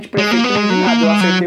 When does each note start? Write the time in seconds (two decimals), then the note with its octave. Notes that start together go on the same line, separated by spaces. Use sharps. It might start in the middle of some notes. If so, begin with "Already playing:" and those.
0.18 G#3
0.31 A#3
0.44 B3
0.56 G#3
0.70 F#3
0.87 A#3
1.03 G#3
1.21 F#3